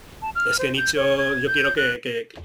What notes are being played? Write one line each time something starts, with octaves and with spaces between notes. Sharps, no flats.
A5
F6
C5
G6
C#5
G#6
G6
F#6